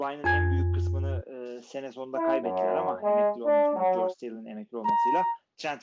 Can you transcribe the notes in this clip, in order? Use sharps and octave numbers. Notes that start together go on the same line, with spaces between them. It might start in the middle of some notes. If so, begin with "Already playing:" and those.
F2 G#5 G#6
E4
F#2
G#3
D4
F#3
A#5